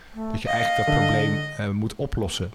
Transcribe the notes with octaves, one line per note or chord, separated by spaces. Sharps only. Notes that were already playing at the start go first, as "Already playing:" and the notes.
A3
D#5 F5
D3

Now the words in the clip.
dat je eigenlijk dat probleem eh, moet oplossen.